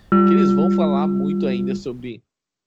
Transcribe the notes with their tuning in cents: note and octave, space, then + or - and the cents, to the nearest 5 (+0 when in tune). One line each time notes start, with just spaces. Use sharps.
G3 +0 F4 +0 E6 +35